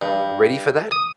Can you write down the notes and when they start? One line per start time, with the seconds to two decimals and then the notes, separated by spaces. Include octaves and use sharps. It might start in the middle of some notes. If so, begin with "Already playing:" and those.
0.02 G2
0.92 D#6